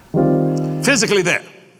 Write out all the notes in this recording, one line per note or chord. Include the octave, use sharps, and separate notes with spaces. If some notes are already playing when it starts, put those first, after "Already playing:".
D#3 G3 C4 F4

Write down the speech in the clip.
Physically there.